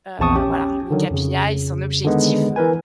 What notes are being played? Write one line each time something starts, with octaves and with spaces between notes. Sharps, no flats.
A#1 E2 C4 A5 C#6 D#6
C#4 G4
D3 D#3 F#3
F2 C#3
D3 D#3 G#3 B3
E3 A#4 B4 G#5